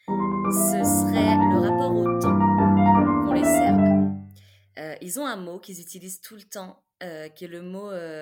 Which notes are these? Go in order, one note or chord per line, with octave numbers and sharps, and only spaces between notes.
E2 E3 G3 A#5
C6
C6
E2 E3 G3 D6
E5
F5
G2 E3 A#3 D4
G2 E3 A#3 D4 G5
A5
A#5
A#2 F3 C4
A5
A#2 F3 C4
D6
G2 E3 A#3 D6
A#5
G2 E3 A#3 A5
F5
A#5
E2 E3 A#3 D4 D6
C6
E2 E3 A#3 D4 G5
E5
F5
G2 D3 G3 G5
E5
G5